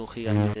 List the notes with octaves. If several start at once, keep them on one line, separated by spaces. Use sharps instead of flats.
G#2